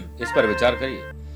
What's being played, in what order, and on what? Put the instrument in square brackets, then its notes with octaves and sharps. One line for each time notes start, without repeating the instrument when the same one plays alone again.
[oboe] F4
A#5
C5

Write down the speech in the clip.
इस पर विचार करिए।